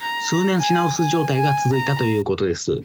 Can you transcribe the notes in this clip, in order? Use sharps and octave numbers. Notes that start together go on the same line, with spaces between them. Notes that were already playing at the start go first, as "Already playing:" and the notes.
Already playing: A#5
G#5
G#5
G#5
A#5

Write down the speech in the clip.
数年品薄状態が続いたということです。